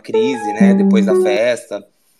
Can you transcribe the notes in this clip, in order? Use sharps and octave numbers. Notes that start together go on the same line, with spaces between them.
A4
G#5
G3
G3
F#4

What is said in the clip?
crise, né, depois da festa.